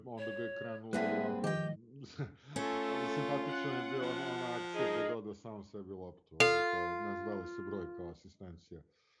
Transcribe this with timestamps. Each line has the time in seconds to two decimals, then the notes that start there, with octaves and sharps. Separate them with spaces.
0.18 C#5
0.93 D3 G3 A#3 C4 G#4 B4 E5 F#6
1.44 D#3 F3 G4 D#5 G5
2.56 A3 C#4 F4 A4
3.47 F#5
4.02 F3
4.75 D#4 G#4 A#4
6.40 F4 A4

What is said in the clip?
onda ga je krenulo i onda simpatično je bio ona, ona akcija gde dodao sam sebi loptu, ovaj, to, ne znam da li se broj kao asistencija.